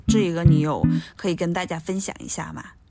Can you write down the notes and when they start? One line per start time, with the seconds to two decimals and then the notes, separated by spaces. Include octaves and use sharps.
0.08 D3 A3 C4
0.45 D3 F#3 C4
0.83 E3 B3 D4